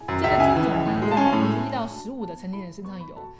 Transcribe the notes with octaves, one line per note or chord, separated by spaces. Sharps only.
F#2
C#2 E5
C#3 G#5
E3
C#2
A2
G#3
A5
C#4 G#5
A2